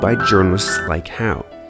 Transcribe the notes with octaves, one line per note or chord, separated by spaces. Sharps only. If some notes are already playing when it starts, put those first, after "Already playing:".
Already playing: C2 C3 E3 G3 D6 F#6
E6 G6
F#6 A6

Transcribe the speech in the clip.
by journalists like Howe.